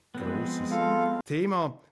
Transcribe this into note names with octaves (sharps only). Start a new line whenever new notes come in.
F3 G#3 B3 C4
F4 A4 F5